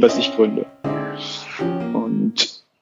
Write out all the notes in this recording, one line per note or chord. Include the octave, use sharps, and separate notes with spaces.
C4 C#4 D#5 E5
D3 G#3 C4 D#4 E4
F3 C#4 F#4 G4
A#3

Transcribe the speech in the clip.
was ich gründe. Und